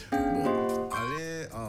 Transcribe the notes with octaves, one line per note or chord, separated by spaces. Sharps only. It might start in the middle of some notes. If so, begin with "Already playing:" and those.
B3 C#4 D4 G#4 F5 G5
A#3 F4 G4 C5 D#5 C6
F#5
C6 C#6 G6 D7